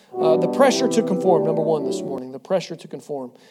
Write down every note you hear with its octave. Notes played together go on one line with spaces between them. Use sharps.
B2 G3 B3 D4 F#4
C3 E3 B3 E4 G4
B2 A3 D4 E4 G4
F#2 F#3 A3 D4 E4 G4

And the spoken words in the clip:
Uh, the pressure to conform, number one this morning, the pressure to conform.